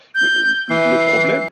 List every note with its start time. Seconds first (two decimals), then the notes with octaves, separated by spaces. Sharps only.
0.15 G6
0.70 E3 C7